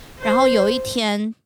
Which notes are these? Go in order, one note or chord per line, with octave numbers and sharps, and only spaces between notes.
C5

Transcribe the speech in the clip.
然后有一天。